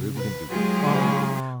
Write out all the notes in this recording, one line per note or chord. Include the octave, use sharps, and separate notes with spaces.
B4
F#3 G#3 D#4 F4 G4 G#4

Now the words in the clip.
외국인들도 어떻게 아.